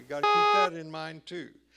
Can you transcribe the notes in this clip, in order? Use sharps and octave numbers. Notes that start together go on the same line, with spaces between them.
G#4